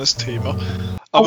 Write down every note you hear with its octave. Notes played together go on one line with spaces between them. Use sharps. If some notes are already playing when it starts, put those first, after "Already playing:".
A#2
A2
F#2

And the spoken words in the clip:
ein Thema. Aber